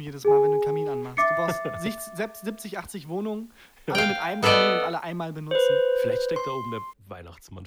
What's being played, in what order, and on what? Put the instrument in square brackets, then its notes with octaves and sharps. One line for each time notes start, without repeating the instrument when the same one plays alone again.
[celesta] G#4 G#5
E5 D6 A6 C7 C#7
[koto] F5 G5
B3 A4 B4 D5 D#5
[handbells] B4 C5
C6